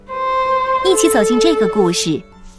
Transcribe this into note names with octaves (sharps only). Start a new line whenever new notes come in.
C5
A4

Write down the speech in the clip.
一起走进这个故事。